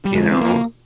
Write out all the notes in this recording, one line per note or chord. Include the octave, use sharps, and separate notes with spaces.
G3
G2 D3 G#3
C4
A#3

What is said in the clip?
you know,